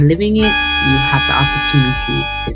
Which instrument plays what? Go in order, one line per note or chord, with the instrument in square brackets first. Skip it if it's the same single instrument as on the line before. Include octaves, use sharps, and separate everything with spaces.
[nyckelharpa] D4 G#5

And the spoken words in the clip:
living it, you have the opportunity to